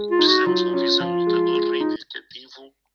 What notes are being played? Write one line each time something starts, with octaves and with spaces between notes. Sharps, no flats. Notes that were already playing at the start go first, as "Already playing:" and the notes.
Already playing: G#3
F4
D#4
F#4
F#3 F4
C#4
F3
G#3
G#3
D#4